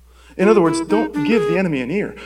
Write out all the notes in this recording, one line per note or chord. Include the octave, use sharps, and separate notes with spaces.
F4
E4
D#4
D4
A4
G#4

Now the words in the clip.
In other words, don't give the enemy an ear.